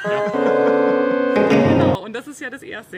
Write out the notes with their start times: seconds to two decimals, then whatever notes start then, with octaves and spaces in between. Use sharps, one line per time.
0.04 G#3
0.34 D3 B3 C#4 C5
1.36 D2 G#3
1.51 C#3 G#3 A#3 C#4
1.65 G2 C3 D#3 F3